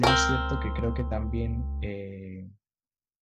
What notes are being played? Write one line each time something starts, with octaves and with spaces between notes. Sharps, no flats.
C#2 C4 A#4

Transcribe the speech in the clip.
bien es cierto que creo que también eh,